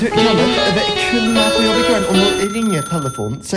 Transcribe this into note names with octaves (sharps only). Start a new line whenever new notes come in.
G#4
A3 A4
B3
F#4
G#4 D5
G#4
F#4
E4 C#5
A4
B4
D4 F#4